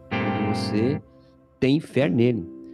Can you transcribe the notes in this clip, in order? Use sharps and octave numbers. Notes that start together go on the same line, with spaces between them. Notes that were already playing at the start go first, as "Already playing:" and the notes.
G2 A#2 A3 A#3 C4 G4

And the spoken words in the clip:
quando você tem fé nele.